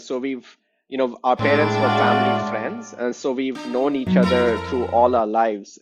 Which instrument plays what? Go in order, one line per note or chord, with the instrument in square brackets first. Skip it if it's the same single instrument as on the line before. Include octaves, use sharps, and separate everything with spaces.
[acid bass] A2 [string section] G#3 D4 [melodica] C4
[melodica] F4 F#4 D5
[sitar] D4
[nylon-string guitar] B2 F#3 D#4
[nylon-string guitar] F2 [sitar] E4 A4 A#4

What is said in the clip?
So we've, you know, our parents were family friends, and so we've known each other through all our lives.